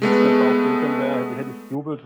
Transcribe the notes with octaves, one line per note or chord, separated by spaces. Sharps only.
G#3 A3 B3